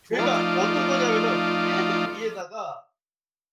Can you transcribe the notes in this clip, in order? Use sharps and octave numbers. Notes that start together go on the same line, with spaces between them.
F3 A3 D#4 F4 D5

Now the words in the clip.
조합 그러니까 어떤 거냐면은 패드 위에다가